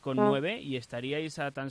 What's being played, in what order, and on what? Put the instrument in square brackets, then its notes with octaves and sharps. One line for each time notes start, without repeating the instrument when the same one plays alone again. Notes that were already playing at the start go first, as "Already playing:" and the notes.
[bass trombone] G#3